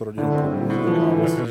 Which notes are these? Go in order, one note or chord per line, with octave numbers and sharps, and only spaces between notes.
A2 D3
C4
G3
A2
E3 F3
D3